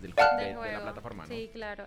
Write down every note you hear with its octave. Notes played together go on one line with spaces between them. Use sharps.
D5 F5 F#5 A5 F6 F#6